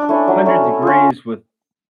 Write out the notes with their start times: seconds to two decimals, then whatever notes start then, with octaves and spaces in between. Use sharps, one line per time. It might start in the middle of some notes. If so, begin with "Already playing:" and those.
Already playing: D4 D5
0.09 A3 C#4 E4
0.28 F#3
0.46 A3 C#4 E4
0.64 A3
0.82 C#4 F4